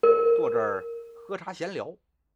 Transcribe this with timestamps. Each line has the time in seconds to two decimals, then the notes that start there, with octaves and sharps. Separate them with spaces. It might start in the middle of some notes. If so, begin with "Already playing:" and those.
0.03 A#4